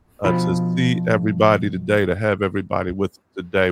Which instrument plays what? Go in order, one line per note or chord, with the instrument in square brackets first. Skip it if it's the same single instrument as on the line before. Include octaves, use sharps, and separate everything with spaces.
[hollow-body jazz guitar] B2 F3 F4 B5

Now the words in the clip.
uh, to see everybody today, to have everybody with today.